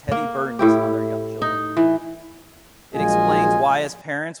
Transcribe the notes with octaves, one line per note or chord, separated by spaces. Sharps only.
A#3
A2 E4 G4
D#4
E3
A#1 F#3 G#3 F4 D#5 G#5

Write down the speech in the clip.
heavy burdens on their young children. It explains why, as parents,